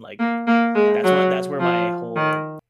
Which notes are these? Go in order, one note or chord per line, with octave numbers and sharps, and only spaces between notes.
A#3
A#3
G#3
F#3
F3
D#3